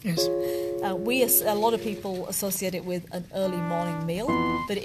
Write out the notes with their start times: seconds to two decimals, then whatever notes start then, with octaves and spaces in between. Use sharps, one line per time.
0.17 F4 G#4 C#5
3.43 D4
4.28 F2 E3 B3 C6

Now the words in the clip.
Yes. Uh, we, a lot of people associate it with an early morning meal, but it